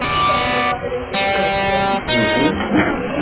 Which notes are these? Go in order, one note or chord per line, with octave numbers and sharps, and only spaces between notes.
B3 D5
G3
D#4